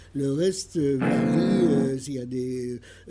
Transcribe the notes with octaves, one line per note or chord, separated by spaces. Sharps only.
F#2 D3 E3 A3 A#3 C4